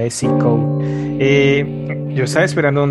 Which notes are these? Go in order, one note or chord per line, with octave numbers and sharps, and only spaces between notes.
D3 A#3 D4 G4 C5 C#5